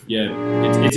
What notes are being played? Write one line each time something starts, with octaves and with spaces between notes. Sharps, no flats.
A#2 F#3 A#3 D4 G#4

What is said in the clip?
yeah. It's it's